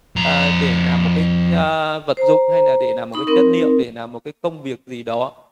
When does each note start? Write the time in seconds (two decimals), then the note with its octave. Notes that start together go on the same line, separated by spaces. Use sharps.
0.16 F2 A#5
2.17 C5 A#5
3.12 D#4 B5 C#6
3.27 C4 D#4 A#4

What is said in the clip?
à, để làm một cái à, vật dụng hay là để làm một cái chất liệu để làm một cái công việc gì đó.